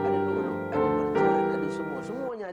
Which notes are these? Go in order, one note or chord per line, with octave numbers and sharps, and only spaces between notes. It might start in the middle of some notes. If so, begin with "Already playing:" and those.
Already playing: G2 D3 G3 G4 A#4
G2 F3 A3
D2 D3 F3 A3 A4 C5
E3 G3 G4 A#4